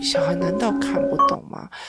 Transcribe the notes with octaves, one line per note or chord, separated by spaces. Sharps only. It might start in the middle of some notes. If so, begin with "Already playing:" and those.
Already playing: C#4
C#5
F#4
C#4
C#5
C#6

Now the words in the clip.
小孩难道看不懂吗？